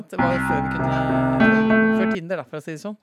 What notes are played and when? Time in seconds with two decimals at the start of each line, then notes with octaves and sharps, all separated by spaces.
0.19 C2
0.49 C2
0.79 C3
1.09 C3
1.40 A3
1.70 A3